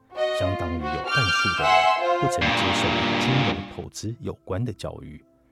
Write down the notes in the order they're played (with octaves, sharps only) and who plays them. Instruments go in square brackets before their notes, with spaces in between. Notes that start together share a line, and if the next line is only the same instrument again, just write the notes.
[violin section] F#4 D#5
F4
F#4 C5
D6 F6 G6
E5 F#5 G#5 C6 E6
F4 C5
[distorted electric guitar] G2 A#2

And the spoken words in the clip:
相当于有半数的人不曾接受与金融投资有关的教育，